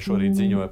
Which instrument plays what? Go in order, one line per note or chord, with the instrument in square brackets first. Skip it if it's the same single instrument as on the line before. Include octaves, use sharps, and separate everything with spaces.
[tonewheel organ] G3